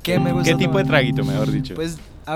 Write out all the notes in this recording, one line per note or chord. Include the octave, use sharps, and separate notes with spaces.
D2 C3 G4